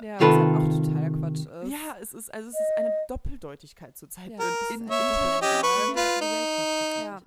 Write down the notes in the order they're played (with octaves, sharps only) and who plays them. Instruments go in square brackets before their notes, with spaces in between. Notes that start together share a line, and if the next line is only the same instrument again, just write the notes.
[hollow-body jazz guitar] C3 D#3 F4 A4 B4
[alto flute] D#5
[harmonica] A#4
C#5 E5
C#4 G4 D#5
B4 C#6
F4 B4
D#4